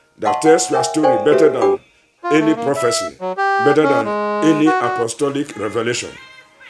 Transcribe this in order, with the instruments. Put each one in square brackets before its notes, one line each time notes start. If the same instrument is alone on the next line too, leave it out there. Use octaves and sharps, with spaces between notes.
[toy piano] D#5 F5 F#5 A5 C6 C#6
F#5
A#4 C#5 E5 G5 G#5
A4 C5 D5 G5 G#5 C#6
F#4 G4 A4 B4 C#5 E5
D4 G4 G5 B5 D6
[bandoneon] F4
A3
A#3
E5
F#3
G4
C#4
G#3
F#4
F#4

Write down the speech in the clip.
that tells your story better than any prophecy, better than any apostolic revelation.